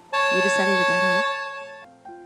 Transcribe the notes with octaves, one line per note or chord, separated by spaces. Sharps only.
C#5 A5